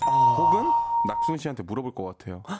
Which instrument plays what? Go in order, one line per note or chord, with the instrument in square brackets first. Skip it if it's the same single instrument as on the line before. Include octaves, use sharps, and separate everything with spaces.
[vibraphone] A#5